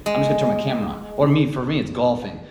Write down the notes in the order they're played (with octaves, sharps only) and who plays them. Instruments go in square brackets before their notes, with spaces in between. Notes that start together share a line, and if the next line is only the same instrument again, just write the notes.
[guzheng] G#3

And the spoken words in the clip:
I'm just gonna turn my camera on. Or me, for me, it's golfing.